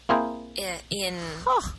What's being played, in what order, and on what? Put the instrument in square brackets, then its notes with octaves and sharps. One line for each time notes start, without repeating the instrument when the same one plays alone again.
[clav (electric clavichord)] A#3 C4 E4 G#4 A#4 C5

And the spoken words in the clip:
in Huh.